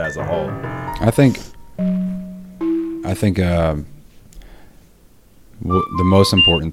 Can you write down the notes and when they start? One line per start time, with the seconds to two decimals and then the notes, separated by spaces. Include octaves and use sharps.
0.04 A6
0.19 G1
0.33 G3
0.48 A1
0.64 F1
0.87 A#5
1.79 F#3
2.61 E4
5.70 D6
5.95 C6
6.37 F7